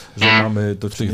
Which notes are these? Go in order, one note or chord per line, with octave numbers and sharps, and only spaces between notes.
A2